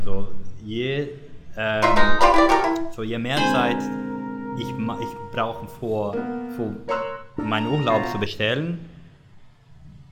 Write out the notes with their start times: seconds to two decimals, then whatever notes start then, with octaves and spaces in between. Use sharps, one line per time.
1.82 D#4 F4 D5 E5
1.96 B2 G#3 D#4
2.21 F4 G4 D5 B5
2.34 E4 G4 D5
2.49 F#4 G4 A4 A#4
2.64 E4
3.37 B2 D3 G#3 C4 A#4 C5 G#5 B5
6.13 A#3 B3
6.88 A#4 C#5 A#5 C6 E6 F#6
7.38 D4 A4 A#4 A#5
7.90 B2 F4 F#4 C5 C#5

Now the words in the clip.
So je, ähm, so je mehr Zeit ich, ich brauche vor, vor meinen Urlaub zu bestellen,